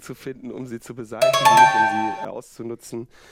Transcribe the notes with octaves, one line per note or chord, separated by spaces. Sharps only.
E5
C#5
A5
G5